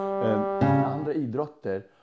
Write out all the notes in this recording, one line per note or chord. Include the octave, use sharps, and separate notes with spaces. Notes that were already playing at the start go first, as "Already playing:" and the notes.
Already playing: G3
C#3